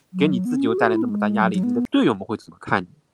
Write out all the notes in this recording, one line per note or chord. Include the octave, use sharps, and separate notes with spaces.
F#3
B3
C#4
F#4
G#4
F#4
E4
B3
G#3
F#3
F#3
B3